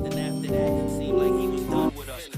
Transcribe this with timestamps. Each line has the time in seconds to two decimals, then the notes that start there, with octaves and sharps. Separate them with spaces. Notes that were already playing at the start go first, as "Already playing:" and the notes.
Already playing: C3 D#3 G3
0.47 C3 G3 A#3 D4
1.07 G3 C4 F#4
1.67 C3 F#3 C4 D#4 F#4